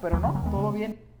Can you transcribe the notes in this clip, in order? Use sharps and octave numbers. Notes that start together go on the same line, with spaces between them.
D#2 F#3 A#3
C#3 F3 G#3
F#3 A#3
D#2 G#3 B3
C#3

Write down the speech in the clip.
pero no, todo bien.